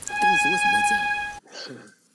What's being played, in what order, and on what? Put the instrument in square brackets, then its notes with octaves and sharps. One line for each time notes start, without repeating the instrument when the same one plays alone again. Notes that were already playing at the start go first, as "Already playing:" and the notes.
[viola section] G#5